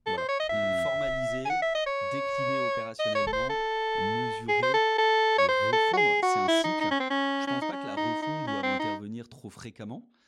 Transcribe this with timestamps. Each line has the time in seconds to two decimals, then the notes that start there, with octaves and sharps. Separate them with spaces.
0.06 A4
0.18 C5
0.28 C#5
0.40 D#5
0.49 E5
1.45 G#5
1.50 F#5
1.62 E5
1.75 D#5
1.86 C#5
2.99 D#5
3.15 C#5
3.27 A4
3.33 C5
3.49 A4
4.48 G#4
4.63 C5
4.73 A4
4.98 A4
5.38 C#5
5.48 C5
5.73 A4
5.93 F#4
5.97 G#4
6.22 F#4
6.48 E4
6.64 D#4
6.80 D#4
6.91 C#4
7.00 C4
7.10 C#4
7.47 C#4
7.62 D#4
7.72 C#4
7.97 D#4
8.22 D#4
8.47 C#4
8.63 C4
8.79 D#4